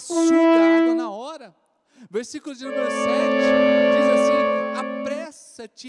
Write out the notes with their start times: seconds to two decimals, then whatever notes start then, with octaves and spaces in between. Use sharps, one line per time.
0.12 E4
2.67 A3 C4 C#5 D5